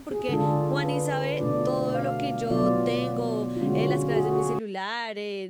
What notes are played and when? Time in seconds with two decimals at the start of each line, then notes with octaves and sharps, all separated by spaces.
0.11 G#4
0.29 D3 G#3 D4 F4 A4
0.84 B4
1.39 B2 A3 D4 F4 D5
1.95 F5
2.50 B2 F#3 B3 F4 D5
3.56 F4
3.61 D3 G#3 C#4 F#4
3.89 F4
4.10 G#4
4.16 F#4
4.35 G#4